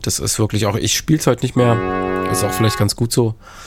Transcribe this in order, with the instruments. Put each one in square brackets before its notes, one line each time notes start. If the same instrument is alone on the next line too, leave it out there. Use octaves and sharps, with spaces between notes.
[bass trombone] F#2 [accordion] F#4 G#4